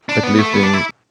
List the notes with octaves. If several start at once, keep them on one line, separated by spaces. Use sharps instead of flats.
D4
B3
A3
B3
D4
E4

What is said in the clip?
at least in